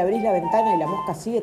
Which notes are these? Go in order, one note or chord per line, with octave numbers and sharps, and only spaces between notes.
G5
A#5
A5
C6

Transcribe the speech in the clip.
abrís la ventana y la mosca sigue